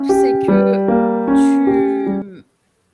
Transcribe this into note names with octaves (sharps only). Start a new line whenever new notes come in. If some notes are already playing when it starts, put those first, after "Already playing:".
Already playing: C#4
G4
G3
A#3
C#4
G4
G3